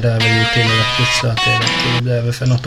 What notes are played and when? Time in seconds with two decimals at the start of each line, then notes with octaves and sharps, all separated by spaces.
0.21 A#3
0.67 B4 D#5
1.38 F#4
1.61 B1 E3